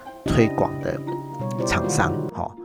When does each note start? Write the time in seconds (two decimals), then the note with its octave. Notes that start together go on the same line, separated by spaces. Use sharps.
0.26 C#3 D4 E4 G4 D#5
0.72 C#3
1.40 B2 G3 C#5
1.58 E4 G4 C5 D5
1.84 D3 D#3 G#3 F4 F#4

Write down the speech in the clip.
推广的厂商，哈，